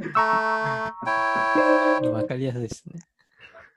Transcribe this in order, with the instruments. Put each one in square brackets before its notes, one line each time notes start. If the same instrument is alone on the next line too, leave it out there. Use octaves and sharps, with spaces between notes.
[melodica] A3 [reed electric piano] A#5 C#6 E6
[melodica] E4 C#5 G5
[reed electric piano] D#4 C5 D5